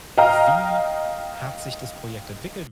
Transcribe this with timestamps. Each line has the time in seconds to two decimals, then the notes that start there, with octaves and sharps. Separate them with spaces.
0.18 D#5 F5 G5 A#5 F6